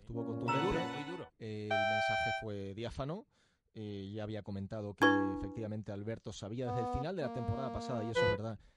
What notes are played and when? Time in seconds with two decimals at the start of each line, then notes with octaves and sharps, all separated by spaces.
0.12 A#2 C#4
0.48 B4 F#5 A5 A#5 E6
1.71 E5 G5
5.02 D4 E4 B4 C#6 G#6
6.65 B3
7.21 A#3
8.16 F3 B4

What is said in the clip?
Estuvo Muy contundente. duro, muy duro. El mensaje fue diáfano. Eh, ya había comentado que efectivamente Alberto sabía desde el final de la temporada pasada, y eso es verdad,